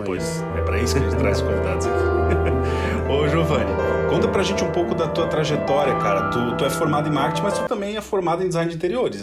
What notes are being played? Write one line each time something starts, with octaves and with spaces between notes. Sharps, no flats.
E3 A#4
G4
E2
G4
E2 A4
A#4
C3 D5
C5
E3 A#4
G4
E2 F4
F4
E2 F4
G4
C3 G4
A4
G2 C5
E5
E3
D5
G2 G4
A#4
C5
E3 A#4
A#4
G2 C5
E3 E5
G2 E5
D5
E3 C5
D5
G2 E5
G5
E3 D6
E6
G2 F6
E6
E3 E6
F6
G2 E6
E6
E3 A5
D5
C5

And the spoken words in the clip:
Depois. É pra isso que a gente traz os convidados aqui. Ô, Giovanni, conta pra gente um pouco da tua trajetória, cara. Tu, tu é formado em marketing, mas tu também é formado em design de interiores,